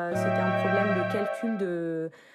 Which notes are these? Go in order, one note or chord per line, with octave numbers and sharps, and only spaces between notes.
A2 F#3 C#5 D#5 E5 G5